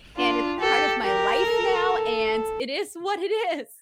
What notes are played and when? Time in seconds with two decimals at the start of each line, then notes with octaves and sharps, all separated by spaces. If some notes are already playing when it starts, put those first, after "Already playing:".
0.17 D4 F4
0.60 G4 A4
1.03 G4 A#4
1.46 A4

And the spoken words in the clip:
And it's part of my life now, and it is what it is.